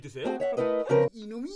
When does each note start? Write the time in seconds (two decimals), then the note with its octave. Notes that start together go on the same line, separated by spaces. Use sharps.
0.24 A3 C4 F#4 G#4
0.40 C#5 E5 F#5
0.57 A3 E4 A#4 B4 D#5
0.89 C#3 F3 C4 A#4 B4